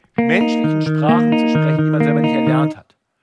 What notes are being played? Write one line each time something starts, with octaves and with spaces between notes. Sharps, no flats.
A#3
D#4
D#3
D#3
A#3
D#4
D#3
D#3
A#3
D#4
D#3